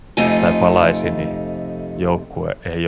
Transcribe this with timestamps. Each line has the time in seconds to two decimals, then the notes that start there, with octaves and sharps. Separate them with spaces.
0.17 F2 C3 A3 D#4 F4 G#5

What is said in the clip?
tai palaisi, niin joukkue ei